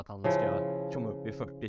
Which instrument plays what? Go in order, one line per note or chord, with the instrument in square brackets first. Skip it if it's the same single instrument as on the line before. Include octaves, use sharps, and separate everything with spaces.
[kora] C#3 F3 E4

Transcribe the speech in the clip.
att han ska komma upp i 40